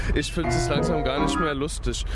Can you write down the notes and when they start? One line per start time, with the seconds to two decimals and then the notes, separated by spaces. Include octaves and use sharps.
0.20 E7
0.44 B2 F4 E5 C7
0.75 F1 F2 A#3 B3 G#4 D#5
0.92 A#4 F5
1.16 G#2 G3 C#4 F5 B5 C#6
1.34 D#6 F6 G#6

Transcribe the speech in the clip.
Ich finde es langsam gar nicht mehr lustig.